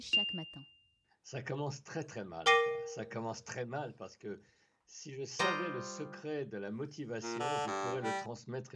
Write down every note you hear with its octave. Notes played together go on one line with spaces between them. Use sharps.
F7
A#4 G5 D6 A#6 C7 D#7
G3 F4 C5 D#5 A#5
A#2
D3
G2
G3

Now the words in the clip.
chaque matin? Ça commence très très mal. Quoi. Ça commence très mal parce que si je savais le secret de la motivation, je pourrais le transmettre